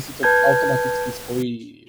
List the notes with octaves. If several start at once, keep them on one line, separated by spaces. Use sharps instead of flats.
B4 A5 G6 G#6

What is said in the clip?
si to automaticky spojí